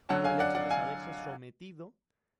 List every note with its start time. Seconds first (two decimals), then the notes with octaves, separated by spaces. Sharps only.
0.09 D3 F#3 C#4 F#5 A5
0.24 F5 G#5
0.39 D5 F#5
0.55 D5 F#5
0.71 F5 G#5